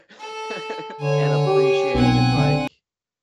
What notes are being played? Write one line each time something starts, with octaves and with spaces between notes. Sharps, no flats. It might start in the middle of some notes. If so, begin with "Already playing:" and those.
A4 A5
D3 C#5 G#5
G4
B1 C4 F#5 G#5 G#6
D3